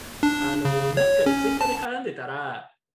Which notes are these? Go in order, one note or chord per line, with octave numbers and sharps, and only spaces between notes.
D4
C#3
C#5
C#4
A5